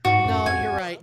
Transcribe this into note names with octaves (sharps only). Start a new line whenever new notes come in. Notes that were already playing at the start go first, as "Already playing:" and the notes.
G#2 F#4
F#2
F2 G#5